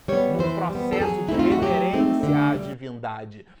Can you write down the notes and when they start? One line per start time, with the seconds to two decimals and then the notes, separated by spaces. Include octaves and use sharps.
0.08 G3 B3 C#5
0.39 E3 C5
0.70 G3
0.75 B3
0.93 A4
1.00 F#3 G#4
1.29 E4
1.31 A3 C4 D#4
1.39 F4
1.52 F#4
1.62 F#3 G4
1.93 A3 C4 D#4
2.23 D3
2.55 G3